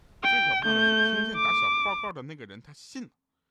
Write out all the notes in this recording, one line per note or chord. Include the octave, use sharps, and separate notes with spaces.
G5
A3 G6
D6